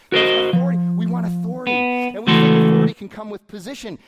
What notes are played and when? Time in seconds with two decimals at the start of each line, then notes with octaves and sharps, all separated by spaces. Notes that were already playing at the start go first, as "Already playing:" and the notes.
0.12 F#4 A#4 C5 D#5
0.53 F3
1.67 B3
2.27 C#2 E3 A3 F#4 A4 C6